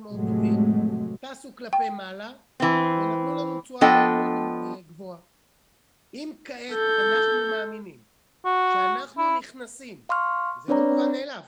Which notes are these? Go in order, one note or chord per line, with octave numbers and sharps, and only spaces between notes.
F1 A2 C3 F#3 G#3 A3
G5
E3 C4
F3 B3 D4 A4 D#5 G5
A4 G6
F#4
E4
F5 C6 C#6 F6
C4 D4 B4 C#5 D5 A#5